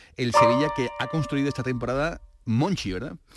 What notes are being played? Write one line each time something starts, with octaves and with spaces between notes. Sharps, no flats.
D5 A#5 C6 D6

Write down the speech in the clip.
el Sevilla que ha construido esta temporada Monchi, ¿verdad?